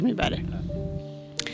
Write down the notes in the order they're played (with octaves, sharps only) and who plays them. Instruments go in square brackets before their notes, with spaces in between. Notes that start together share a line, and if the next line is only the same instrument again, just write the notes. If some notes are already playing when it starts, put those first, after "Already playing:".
[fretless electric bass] F#1 D2 E3 F3